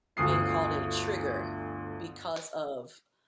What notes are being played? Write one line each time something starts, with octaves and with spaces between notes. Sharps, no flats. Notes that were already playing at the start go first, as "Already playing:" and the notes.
G1 D2 D#6 C7